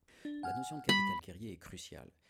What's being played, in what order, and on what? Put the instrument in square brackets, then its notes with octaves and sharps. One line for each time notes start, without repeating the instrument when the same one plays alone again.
[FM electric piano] D4
F#5 G#5 F6
[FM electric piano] G3 [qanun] B5